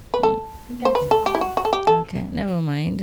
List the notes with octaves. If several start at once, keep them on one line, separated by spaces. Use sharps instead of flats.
B4
A4
C5
B4
A4
G4
E4
F#4
F#4
A4
G4
A4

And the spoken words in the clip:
Hmm. Okay, never mind.